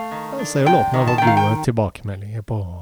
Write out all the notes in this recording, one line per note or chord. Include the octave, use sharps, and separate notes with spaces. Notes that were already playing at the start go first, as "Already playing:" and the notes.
Already playing: A3 F5
D#3
D4
C3 G5
D#3
A5
G5
D#3
F5
G5